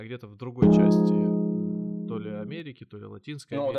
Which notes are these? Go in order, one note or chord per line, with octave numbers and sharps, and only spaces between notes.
F3 G#3 D#4 G#4